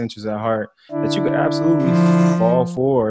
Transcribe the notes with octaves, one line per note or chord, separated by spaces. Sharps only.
D3 D4 E4
F3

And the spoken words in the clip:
interests at heart that you could absolutely fall for